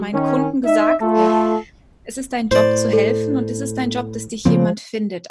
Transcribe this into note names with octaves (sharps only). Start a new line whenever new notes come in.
D#3 C#4
D#4 E5
A3 F4 A4
A2 C5 D5
A4
C#3 F3 A#3 C4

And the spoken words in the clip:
meinen Kunden gesagt. Ja es ist dein Job zu helfen und es ist dein Job, dass dich jemand findet.